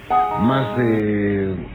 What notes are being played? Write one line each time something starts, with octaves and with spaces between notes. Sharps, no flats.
G#4 F#5
D#4
G#3
B2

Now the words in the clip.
más eh,